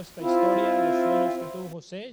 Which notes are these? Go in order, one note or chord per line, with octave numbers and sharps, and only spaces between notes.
C4 E4 F4